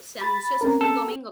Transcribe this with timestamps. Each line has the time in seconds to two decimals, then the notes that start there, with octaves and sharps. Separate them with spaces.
0.21 B5 A6
0.61 C4 C#4 A#4
0.81 A4